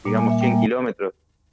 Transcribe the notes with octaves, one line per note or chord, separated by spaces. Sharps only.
A#2 G3 A#3
G#5
E5
A#2 G3 A#3 G5